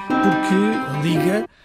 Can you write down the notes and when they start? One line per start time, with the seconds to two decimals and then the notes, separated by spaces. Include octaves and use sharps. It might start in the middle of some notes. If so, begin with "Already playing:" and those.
Already playing: G3
0.09 C4 D#4
0.31 G3
0.52 C4
0.73 C4
0.94 G3
1.09 D#4
1.15 G3 F4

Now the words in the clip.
porque a Liga